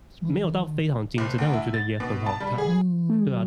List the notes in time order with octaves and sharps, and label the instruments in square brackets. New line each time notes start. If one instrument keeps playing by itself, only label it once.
[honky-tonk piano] F1
D2
E4
A6
B2
A5
G3
G#4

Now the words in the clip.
没有到非常精致，嗯、但我觉得也很好看。嗯，对啊。